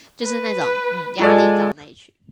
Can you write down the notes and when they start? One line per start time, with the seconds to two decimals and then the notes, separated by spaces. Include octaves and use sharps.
0.22 B4
1.19 G#3 F4 A4 D5